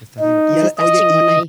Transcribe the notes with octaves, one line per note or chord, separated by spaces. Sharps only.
D#4
D#5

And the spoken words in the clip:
Está arriba. O sea, al- estás oye, y, chingón y- ahí.